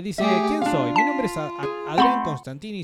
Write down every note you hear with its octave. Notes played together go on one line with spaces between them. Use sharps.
A3 G4 G#4 E5
D4 F4 F5
A5 B6
G#4
A3 C4 F#5 B5 C6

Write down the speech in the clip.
dice, ¿quién soy? Mi nombre es Adrián Constantini,